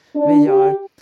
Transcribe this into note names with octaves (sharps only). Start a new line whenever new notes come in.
D4
G4